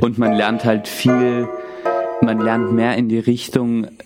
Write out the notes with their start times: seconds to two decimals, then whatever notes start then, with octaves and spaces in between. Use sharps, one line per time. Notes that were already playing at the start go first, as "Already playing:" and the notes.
0.24 G4 A4 D#5 F5 G#5
1.06 F#4 A4 C5 D#5 F#5 D6
1.43 F4
1.85 F4 A#4 C#5 E5 F5 A5
2.38 F4 A#4 C5
2.51 F#4 C5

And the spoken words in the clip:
Und man lernt halt viel, man lernt mehr in die Richtung,